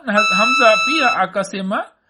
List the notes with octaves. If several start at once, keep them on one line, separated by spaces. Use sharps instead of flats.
E6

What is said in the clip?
Na hamza pia akasema